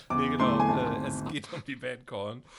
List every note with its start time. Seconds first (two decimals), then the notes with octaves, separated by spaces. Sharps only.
0.10 E2 D6
0.39 D3 A3 E4 C6
0.60 G#5
0.68 G#1 A5